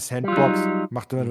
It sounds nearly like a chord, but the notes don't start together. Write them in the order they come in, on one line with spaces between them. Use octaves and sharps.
G3 F4 F#3 D#4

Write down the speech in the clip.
Sandbox, mach damit, mhm.